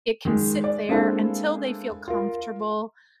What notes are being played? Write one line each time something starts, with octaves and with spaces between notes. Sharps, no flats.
D#3 G#3
D5
G#3 A#3 C4 D4 E4 A4
F4 A#4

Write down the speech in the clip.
it can sit there until they feel comfortable